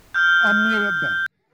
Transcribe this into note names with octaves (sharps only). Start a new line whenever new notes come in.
F6 G6